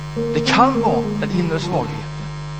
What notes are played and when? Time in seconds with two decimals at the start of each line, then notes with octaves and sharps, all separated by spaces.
0.16 A#3
0.45 C4
0.75 A#3
1.04 G#3
1.33 G3
1.62 F3
1.72 D#3
1.80 D3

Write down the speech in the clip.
Det kan vara den inre svagheten.